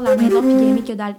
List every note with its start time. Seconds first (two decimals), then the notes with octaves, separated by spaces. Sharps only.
0.06 C5
0.18 A#3
0.30 G4
0.42 C4